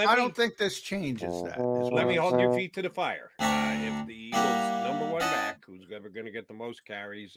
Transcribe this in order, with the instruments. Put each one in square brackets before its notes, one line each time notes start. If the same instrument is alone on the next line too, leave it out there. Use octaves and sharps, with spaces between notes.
[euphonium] F2
B2
B2
B2
[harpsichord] D2 C4 D4 E5 A#5 C#6
G3 A#3 E4 G4 A#4 F#5
C#4 E4 D#5 F#5 A5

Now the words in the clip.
I don't think this changes that. Is let me I'm hold saying. your feet to the fire. Uh, if the Eagles' number one back, who's ever going to get the most carries,